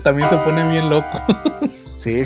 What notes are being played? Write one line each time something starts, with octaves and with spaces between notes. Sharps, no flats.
D#4 G4 D#5 F5 F#5 B5